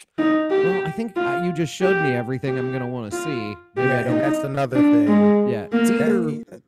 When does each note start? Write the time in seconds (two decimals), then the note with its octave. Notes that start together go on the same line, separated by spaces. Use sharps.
0.18 D#4
0.50 G4
1.16 F4
1.81 G4
2.46 G4
3.11 F4
3.77 G4
4.09 D#4
4.75 D4
5.07 G#3
5.72 A#3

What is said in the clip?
well, I think uh, you just showed me everything I'm gonna want to see. Maybe yeah, I don't. and that's another thing yeah, it's that- either yeah.